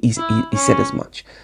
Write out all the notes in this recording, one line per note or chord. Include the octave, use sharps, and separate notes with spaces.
E4
C#4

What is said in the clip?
He, he, he said as much.